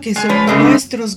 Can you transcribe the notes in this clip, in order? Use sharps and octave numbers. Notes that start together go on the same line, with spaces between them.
G#3 G#5
F3 B4 C#5
C#3 G#3 A3
D4